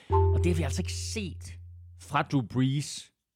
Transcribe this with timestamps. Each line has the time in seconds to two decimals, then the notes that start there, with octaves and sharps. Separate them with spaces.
0.10 F2 G4 A5 C6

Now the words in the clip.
Og det har vi altså ikke set fra Drew Brees.